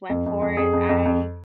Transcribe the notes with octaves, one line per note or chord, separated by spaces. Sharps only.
F2
F2
F2
F2 G#4
F2
F2
F2